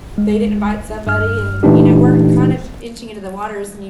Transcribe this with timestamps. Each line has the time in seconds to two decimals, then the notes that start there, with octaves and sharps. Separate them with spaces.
0.18 G#3
1.07 G2 F6
1.63 A#2 E3 A3 D4 D#4 G4